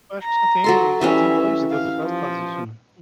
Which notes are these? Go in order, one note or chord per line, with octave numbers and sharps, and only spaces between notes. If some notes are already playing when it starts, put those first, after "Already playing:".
A#5
F#3 A4 C6
E3 G3 C#4 E5
F5
F3